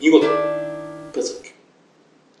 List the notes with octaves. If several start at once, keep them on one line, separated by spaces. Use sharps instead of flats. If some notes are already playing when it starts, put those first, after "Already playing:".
D#3 D4 E4